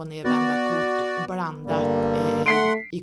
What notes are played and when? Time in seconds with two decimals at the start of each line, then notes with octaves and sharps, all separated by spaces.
0.24 B3 F#4 D5
1.66 G2 D3 G3 A#3
2.46 A3 F#5 C6 B6 C7 D7